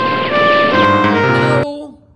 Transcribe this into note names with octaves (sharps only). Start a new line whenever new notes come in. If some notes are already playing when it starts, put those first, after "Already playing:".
Already playing: A#2 C5
D5
G#2 C5
G2
G#2
G#2
A#4
C3
A#2
C3